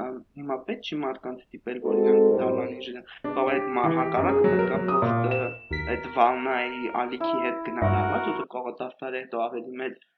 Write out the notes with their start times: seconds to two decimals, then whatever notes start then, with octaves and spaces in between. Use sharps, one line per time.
1.83 G#3 C4 D#4 F#4 A4
2.30 F#2 A2 G3 C4 A#4 C5
3.24 D4
3.47 G4
3.83 E3
3.98 G4
4.17 F#2
4.29 G#4
4.44 F#3
4.59 A#4
4.74 F#3
4.88 D#6
5.02 A#2
5.31 E7
5.71 D#2 A#4 B6
7.20 E4
7.82 G2 F#4 A#4 E5 F#5